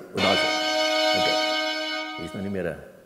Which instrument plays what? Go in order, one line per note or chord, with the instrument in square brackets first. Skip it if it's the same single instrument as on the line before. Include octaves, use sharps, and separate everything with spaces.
[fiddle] D#4 F#5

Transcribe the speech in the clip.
Waar daar is hy? Okay. Hier's nou nie meer 'n